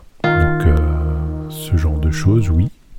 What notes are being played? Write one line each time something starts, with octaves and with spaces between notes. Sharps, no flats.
D#3 F4